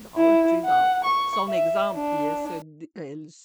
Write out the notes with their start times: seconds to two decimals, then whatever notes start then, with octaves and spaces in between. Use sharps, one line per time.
0.17 E4
0.65 F#5
1.04 C#6
1.48 E5
1.95 D4